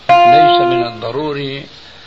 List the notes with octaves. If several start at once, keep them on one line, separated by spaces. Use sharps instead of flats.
F4